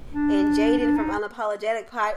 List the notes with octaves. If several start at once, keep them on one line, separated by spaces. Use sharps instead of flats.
D4
D4
D#4